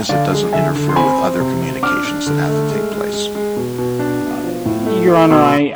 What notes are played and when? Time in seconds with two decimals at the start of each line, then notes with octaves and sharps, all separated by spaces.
0.09 D3 D5 F5
0.32 G#3
0.53 D3 E5 G#5
0.75 D3
0.89 C6
0.96 C4 G#5 B5
1.18 C4
1.40 C3
1.62 C4
1.83 D4 D6 F6
2.05 D4
2.26 D3
2.48 A3
2.70 G#3
2.92 G#3
3.13 G#3
3.35 G#3
3.57 B2
3.78 B2
3.99 D4
4.21 B2
4.44 F3
4.66 A2
4.86 A3
5.09 A3
5.30 B2 C6 E6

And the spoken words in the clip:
as it doesn't interfere with other communications that have to take place? Uh, Your Honor, I,